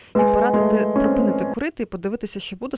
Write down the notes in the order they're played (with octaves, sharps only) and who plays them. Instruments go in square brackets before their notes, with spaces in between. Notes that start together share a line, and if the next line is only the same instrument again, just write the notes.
[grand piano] G#3 [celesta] B4 D#5 G#5
[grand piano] G#3
A3
C#4
C4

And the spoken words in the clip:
і порадити припинити курити і подивитися, що буде.